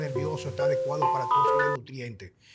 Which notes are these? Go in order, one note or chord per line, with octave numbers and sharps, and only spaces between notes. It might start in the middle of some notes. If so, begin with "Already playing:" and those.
Already playing: C5
F#4
C5
F#4 A5 C6
B5 D#6
A4 C5
F#6 A6